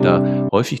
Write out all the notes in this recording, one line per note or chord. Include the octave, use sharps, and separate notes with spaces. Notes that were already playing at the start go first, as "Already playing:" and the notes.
Already playing: C3 G3 D4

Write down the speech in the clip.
da häufig